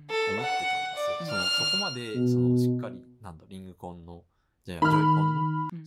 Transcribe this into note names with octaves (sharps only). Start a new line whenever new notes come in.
A4
F#5
D5
F6
B2
D#3 B5 F6